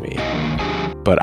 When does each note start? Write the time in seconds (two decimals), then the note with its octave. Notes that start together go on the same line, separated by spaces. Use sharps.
0.18 B3 E4 G4 D#5 F5 G#5
0.33 D3 D#3 A#3
0.59 D3 F3 G4 G#4 G#5